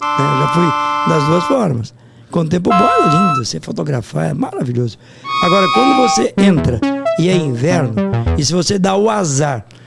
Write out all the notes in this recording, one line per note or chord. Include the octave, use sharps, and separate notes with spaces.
D4 C6 D6 E6
F5 C6 E6
C#6 D#6
G5
G3
E2
C#4
E5
D#3
C3
G3
A#2
E2